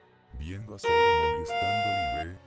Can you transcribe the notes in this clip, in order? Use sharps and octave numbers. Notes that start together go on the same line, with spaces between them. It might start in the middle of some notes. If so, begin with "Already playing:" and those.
A#4
F5